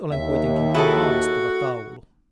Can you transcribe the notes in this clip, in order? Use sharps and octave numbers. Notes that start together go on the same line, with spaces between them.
D#2 E5
E4 F#4 G#4 A4